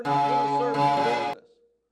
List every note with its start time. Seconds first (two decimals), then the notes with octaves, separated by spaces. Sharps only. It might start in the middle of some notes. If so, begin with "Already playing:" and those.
0.05 C#3
0.74 C#3
0.97 A#2